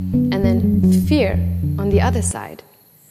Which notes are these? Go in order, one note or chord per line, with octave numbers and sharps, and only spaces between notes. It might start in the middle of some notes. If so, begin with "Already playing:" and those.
Already playing: F#2
D3 B3
F#2 A#3
G#3
F#2
F#3
F2
F2
D3
F2